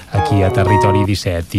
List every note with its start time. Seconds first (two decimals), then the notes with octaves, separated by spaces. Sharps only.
0.12 D#3
0.18 G#5
0.30 C#3
0.43 F#5
0.49 B2
0.67 A#5